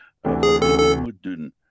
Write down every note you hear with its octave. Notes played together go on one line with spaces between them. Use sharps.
D2 C3 E3 A3 D4
G#4
D2 C3 E3 A3 D4 A4
A4